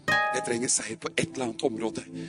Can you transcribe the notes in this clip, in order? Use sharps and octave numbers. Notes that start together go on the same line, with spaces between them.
D#5 G#5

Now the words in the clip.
Jeg trenger seier på et eller annet område.